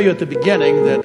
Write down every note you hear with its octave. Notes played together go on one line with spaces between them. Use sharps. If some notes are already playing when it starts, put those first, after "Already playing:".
Already playing: A#2 G3 B4
B4
A#4
G#4
A#4
A#2 G3 G#4